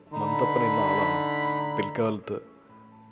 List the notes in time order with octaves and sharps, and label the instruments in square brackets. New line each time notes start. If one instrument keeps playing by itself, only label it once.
[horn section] D3 B5 [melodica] D#4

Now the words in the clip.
മന്തപ്പൻ എന്ന ആളാണ് പിൽക്കാലത്ത്